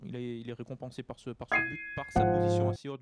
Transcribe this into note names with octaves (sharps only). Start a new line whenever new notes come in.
G#6 C7 D#7
G#1 G#2 F3 F#5